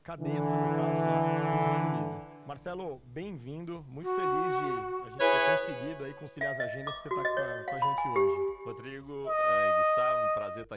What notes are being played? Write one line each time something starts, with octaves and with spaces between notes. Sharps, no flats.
D3 E3
F#4
E4 G#4 B4 C#5
E5
D#5
D6
F#4
D#5
C#5
F5
B5
G#5
G4
D#5